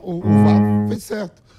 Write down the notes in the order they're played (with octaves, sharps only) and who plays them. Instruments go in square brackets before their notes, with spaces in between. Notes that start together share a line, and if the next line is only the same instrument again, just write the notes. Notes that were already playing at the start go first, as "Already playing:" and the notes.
[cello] G#2